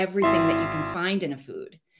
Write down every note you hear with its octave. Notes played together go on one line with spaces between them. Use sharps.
G#1 E4 E5 C6